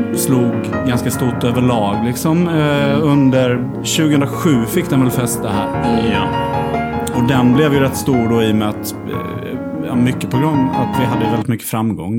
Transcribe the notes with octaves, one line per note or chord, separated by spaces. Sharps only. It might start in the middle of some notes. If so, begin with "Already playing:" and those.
Already playing: G#2 A#3 C#4
F3
C#4
G#2
F1 D#5
F1
C#3
F2
F1
F1
F1 G#5
F1
D#3
D#2
F1
F1
C#4 A#5
A#1
G#3
A#2
C#4
A#1
A#3 C#6
C#2
F3
C#3
A#3
C#2
C#4 A#5
D#2
G#5
A#3
C#3 A#5
C#4 A#5
D#2 G#5
A#3 F5
F1 G#5
D#3 A#5
F2 G#5
A#3 C#6
F1 A#5
G#2 G#5
G#2 F5
C#4 G#5
F3
G#2
G#2
F2 C#6
F2
C#4
D#3
F2
F2
D#4 A#5
F2 A#5
G#3 G#5
C#3 A#5
D#4
G#5